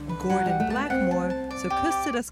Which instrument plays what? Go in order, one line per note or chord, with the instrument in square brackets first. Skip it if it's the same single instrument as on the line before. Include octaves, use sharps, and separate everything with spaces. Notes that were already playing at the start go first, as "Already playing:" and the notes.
Already playing: [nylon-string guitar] D3
[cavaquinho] B4
[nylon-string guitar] F#3 [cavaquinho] F#5
[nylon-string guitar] G3 [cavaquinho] F#5
[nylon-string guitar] A3
[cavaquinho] A5
[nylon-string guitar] B3
[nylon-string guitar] C4 [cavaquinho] F#5
[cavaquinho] A5
A5
D5
G4
D5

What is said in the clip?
Gordon Blackmore zur Küste des